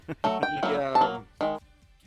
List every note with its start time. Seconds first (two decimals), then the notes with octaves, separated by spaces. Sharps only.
0.24 F#3 A3
0.43 G5
0.63 F#3 A#3 E4
0.95 A5
1.01 F#3 A#3
1.41 D#3 G#3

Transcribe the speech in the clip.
y am,